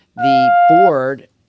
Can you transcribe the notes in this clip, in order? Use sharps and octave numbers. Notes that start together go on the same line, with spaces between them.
F5